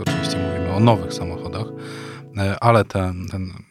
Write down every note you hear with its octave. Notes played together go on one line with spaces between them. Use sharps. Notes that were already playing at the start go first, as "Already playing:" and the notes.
A2 C#3 E3 B3 E5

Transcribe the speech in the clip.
Oczywiście mówimy o nowych samochodach, e, ale ten, ten